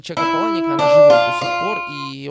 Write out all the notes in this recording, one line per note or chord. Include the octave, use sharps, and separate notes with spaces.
E4
D4
F4
F4